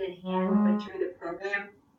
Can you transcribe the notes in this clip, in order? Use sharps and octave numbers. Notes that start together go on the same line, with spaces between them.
F#3
G#3